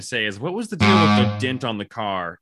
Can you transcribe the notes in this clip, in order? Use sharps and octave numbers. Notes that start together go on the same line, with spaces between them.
G#2